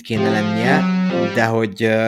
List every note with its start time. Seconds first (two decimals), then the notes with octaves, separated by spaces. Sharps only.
0.17 C3 F3
0.64 C3 F#3
1.10 F2 F3 G3